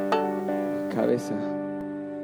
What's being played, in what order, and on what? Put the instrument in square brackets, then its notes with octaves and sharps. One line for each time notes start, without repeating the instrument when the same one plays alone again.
[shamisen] F#3 A4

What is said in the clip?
cabeza.